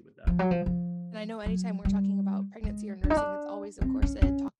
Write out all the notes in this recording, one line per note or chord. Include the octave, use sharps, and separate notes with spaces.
F3
F#3
F3
F3
F#3
G3
G#3
D4
D#4
D4
C4
C#4
C#4